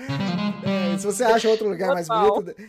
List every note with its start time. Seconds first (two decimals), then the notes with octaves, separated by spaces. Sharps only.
0.09 C#3
0.20 G3
0.28 F3
0.38 G#3
0.67 G3